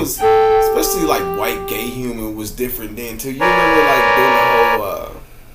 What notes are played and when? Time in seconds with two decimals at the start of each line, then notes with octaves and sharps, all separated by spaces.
0.19 A4 G5
0.69 G4
3.41 A#4 B4 C#5 D5 G#5 A#5